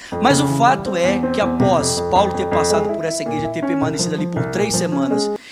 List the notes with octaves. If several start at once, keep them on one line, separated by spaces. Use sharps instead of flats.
F2
C#3
E3
G3
C4
E2
C4
E2
C3
F2
F2
F2
F2
F2
G#3
E4
E4
A#2
E4
C#4
C2
F3
F3
C2
A#2
F3
C#4
G#3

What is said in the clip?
Mas o fato é que após Paulo ter passado por essa igreja, ter permanecido ali por três semanas,